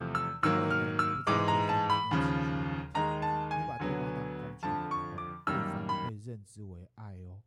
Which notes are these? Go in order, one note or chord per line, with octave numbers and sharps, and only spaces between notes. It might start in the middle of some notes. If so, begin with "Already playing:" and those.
Already playing: E2 C3 F3 A3
E6
G#2 D#3 F#3 A#3 E6
F6
E6
G#2 E3 G#3 D6
A#5
A5
B5
D#2 C#3 F3
D#2 D#3 G#3 A#5
A5
G#5
D2 D3 F#3 B3
F2 D3 F3 A5
C#6
D6
F#2 D#3 G3 A#3 E6
B5